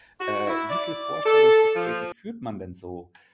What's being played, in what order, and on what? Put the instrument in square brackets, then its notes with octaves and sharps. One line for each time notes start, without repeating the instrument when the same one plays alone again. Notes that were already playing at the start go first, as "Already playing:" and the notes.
[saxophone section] F#4
E4
D5
A4
F3